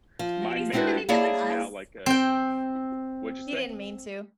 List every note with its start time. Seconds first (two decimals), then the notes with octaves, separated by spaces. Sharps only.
0.19 F3
0.73 G#3 C4 D4 E4 F#4 B4
1.09 A#3 E4 G#4 C#5 D5 A5
2.06 C4 G5